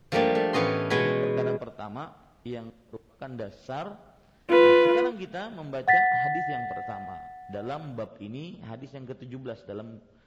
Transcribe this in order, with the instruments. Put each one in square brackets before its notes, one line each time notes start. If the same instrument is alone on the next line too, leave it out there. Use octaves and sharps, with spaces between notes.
[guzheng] F3 G3 A3 A#3 D4 G4
A3
A2 E3 B3 C#4 D#5 C6
B2 G#3 B3 C#5 B5
[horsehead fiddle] F4 B4
[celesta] F#5 A6 B6